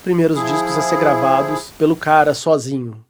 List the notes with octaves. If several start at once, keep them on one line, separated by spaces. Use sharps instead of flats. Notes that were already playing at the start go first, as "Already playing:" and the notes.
F3 E4 G#4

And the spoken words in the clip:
primeiros discos a ser gravados pelo cara sozinho.